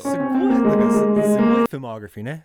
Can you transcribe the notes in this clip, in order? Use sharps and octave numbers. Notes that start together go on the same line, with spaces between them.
C#4
C4
C4
A#3
G#3
A#3
G#3
G#3
A#3